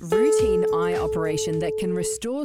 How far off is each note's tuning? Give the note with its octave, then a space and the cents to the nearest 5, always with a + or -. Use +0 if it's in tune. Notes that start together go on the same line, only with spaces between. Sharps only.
A4 -25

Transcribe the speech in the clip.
routine eye operation that can restore